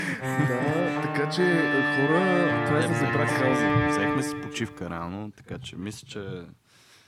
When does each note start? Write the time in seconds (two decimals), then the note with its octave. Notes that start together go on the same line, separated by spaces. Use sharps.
0.21 C3
0.59 D3
0.98 D#3
1.36 D3
2.13 D3
2.50 A#2
2.89 A#2
3.28 D3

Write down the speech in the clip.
да, така че хора, това е, за добра си- кауза. Взехме си почивка реално, така че мисля, че